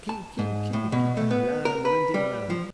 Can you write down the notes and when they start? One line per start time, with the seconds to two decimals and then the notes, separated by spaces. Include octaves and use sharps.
0.09 A5
0.39 G#2
0.73 A2
0.92 B2
1.17 A3
1.31 B3
1.65 A#4
1.85 B4
2.14 G3
2.50 F3